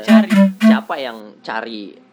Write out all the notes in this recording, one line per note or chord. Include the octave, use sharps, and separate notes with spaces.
A3
A3
G3
A3